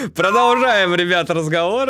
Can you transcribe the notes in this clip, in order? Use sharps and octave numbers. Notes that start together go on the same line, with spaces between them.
F6
C6
A#5